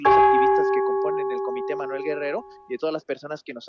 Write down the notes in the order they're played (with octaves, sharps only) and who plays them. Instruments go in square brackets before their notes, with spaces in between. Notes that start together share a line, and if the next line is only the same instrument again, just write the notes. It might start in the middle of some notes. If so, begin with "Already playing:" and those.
[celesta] G4 G#5 C#6 G#6